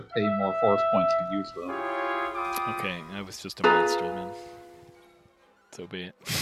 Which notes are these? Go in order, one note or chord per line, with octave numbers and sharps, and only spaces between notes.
E5
E4 F4 G4 G#4 C#5
F4 G5 B5 D6 D#6
F4 G#4 B4 A#5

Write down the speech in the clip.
pay more force points to use them. Okay, I was just a monster then. So be it.